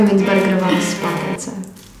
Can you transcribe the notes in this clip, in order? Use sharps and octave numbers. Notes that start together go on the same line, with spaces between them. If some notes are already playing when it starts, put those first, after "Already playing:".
G3 A#3
F3 G#3
D#3 G3